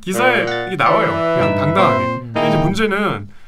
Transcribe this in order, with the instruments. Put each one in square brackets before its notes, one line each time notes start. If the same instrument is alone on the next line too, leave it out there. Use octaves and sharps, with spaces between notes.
[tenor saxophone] A#2
[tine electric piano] F#5 A6
[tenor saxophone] E3 [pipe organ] B4 E5 [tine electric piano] D5
[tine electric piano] G2 D#4 E6
[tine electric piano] A#2 C4 [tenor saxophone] C5
[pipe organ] D#3 G5 [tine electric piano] A#3 E4 G#4 [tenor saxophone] D#4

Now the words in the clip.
기사에 이게 나와요. 그냥 음. 당당하게. 음. 근데 이제 문제는